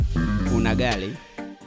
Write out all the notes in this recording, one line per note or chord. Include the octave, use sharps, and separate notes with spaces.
E2
G#2
F#2